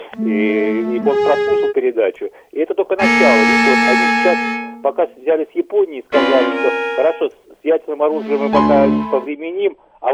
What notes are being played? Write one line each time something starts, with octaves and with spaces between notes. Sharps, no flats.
A3
G#4
A#3 A4 G#5
C4 C#4 F4 B4 D5
A#4 G#5
A3
D2 G#5 B5 C6